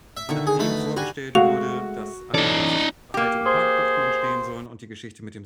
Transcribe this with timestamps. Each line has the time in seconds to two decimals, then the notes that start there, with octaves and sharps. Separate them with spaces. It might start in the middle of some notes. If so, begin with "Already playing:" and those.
0.17 E5
0.29 D3 D#3 C#6
0.47 G#4
0.59 B2 A3 B5
0.97 G3 F#4 G#5
1.35 G#3 A3 F#4 F5
2.34 E3 C#4 D#4 A4 D5
3.14 A#3 G4
3.46 G#4 C5